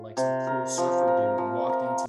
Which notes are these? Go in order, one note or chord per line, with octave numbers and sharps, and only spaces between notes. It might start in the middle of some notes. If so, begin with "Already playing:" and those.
Already playing: F4
C3
A#4
F3
A#4
F3
A#4